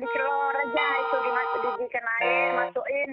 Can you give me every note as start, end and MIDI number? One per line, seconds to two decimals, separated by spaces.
0.04 1.89 70
0.77 1.75 79
0.77 1.75 83
0.77 1.75 87
2.21 2.65 53
2.21 2.69 74
2.21 2.69 78
2.21 2.69 82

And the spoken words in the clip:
dicelor aja itu dimas didikan air, masukin